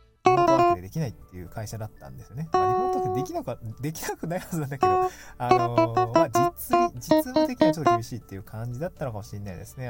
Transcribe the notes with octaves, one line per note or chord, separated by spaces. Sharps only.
F#4
F4
E4
F4
F#4
F#4
F#4
F4
E4
F#4
E4
F4
F4
D#4
D#4
D#4
F4